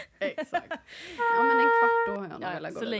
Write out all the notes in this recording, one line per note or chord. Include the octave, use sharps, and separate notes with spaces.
A#4